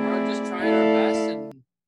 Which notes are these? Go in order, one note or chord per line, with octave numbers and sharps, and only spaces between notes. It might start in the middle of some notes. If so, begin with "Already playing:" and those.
Already playing: A3 C4 E4 G#4 D5
A3 E4 A4 D5 F5